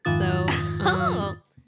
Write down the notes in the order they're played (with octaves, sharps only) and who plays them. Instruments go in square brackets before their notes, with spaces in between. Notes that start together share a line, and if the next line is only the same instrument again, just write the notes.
[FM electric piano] F2 G#2 D#3 F4 D#6 A6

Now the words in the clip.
So um, oh,